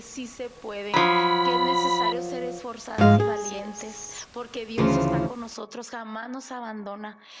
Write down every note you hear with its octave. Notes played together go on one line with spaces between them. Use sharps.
F3 F#3 B5
G#2 F3 G#3 F5
G#4
D2 C#3 E3 F3 F4